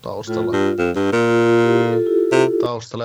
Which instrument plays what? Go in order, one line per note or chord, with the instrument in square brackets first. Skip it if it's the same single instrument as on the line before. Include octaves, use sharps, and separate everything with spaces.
[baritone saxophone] A2 [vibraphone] F4
[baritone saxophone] G2
F2
G2
A#2
[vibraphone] F4
F4
E4 G4
F4 A4
F4 A4
E4 G4
F4
[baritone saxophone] C3 [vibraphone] E4